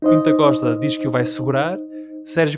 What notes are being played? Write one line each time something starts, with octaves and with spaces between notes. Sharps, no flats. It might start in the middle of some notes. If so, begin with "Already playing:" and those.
D#4 C5 D#5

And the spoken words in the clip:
Pinta Costa, diz que o vai segurar. Sérgio